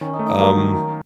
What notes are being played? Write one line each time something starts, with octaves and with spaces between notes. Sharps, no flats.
D#3 C#4
D#4
A3
D#4
F#3 A#3
D#3
D#3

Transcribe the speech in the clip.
Ähm,